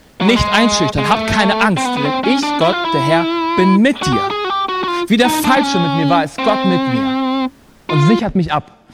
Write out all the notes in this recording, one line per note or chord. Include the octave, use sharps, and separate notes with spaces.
F#3
G3
G#3
G#3
A3
C4
B3
B3
C4
C#4
D4
E4
F4
E4
F#4
G4
G#4
F#4
G4
F#4
F#4
F4
D#4
D4
D4
C#4
C4
F4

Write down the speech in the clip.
nicht einschüchtern. Hab keine Angst, denn ich, Gott, der Herr, bin mit dir. Wie der Falsche mit mir war, ist Gott mit mir und sichert mich ab.